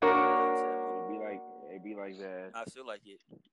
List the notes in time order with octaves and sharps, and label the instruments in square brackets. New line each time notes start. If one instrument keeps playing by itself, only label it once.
[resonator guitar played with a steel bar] A#3 D4 F#4 A#4 C#5